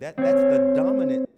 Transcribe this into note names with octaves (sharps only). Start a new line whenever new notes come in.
C4 C#5